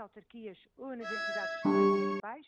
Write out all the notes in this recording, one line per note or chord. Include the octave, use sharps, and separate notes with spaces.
E5 G#6
G3 D4 C#5 C#6